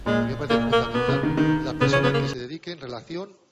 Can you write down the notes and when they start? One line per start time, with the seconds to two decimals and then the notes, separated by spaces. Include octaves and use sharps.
0.06 A#2 G#3
0.50 A#2 A#3
0.73 A#3
0.94 B2 B3
1.08 C#3
1.23 D#3
1.37 D#3
1.81 C#3 B3
1.93 C#4
2.04 B3
2.14 A#3